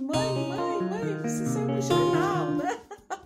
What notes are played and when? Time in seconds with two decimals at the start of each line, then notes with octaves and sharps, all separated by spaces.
0.14 C3 D#4
0.36 C#4
0.58 F4
0.80 F#3
1.03 D#3
1.24 A#3
1.46 C3
1.69 C#4
1.91 D#3 F4
2.13 D#3
2.35 D#3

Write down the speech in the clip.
mãe, mãe, mãe, você saiu no jornal, né?